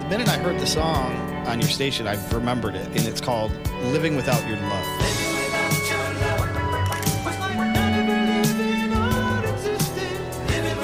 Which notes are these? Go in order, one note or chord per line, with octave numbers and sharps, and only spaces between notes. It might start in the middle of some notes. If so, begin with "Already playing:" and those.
Already playing: E2 D3 F#3 G4
F#4
G4
A4
E2 D3 F#3 A4
A4
A4
F#2 D3 F#3 B4
A5
B5
C#6
G2 D3 F#3
C#6
B5
G5
A2 G3 F#5
A4
F#4
E2 B2 F#3 G4
A4